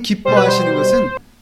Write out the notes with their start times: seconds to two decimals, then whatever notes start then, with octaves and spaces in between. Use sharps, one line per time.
0.25 B2 G3 C5
0.36 B4
0.48 C5